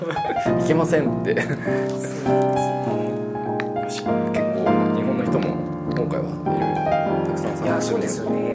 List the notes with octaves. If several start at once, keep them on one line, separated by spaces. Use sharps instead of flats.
G#5
G5
F5
C2 A#2 F3 D#5
C2 A#2 F3
C3 G3 D4
C3 G3 D4 G5
G#5
A#2 G#3 D#4
G#5
A#2 G#3 D#4 G5
F5
G#2 F3 A#3 D#4 F5
D#5
G#2 F3 A#3 D#4 F5
D#2 D3 F3
D#2 D3 F3
F2 D#3 G3 G5
G#5
G5
D#5
F5
F2 D#3 G3
A#2 G#3 C4 D#4 D#5
A#2 G#3 C4 D#4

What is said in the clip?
いけませんって。そうなんですよね。結構日本の人も今回はいろいろたくさんい参加するのに。やそうですよね。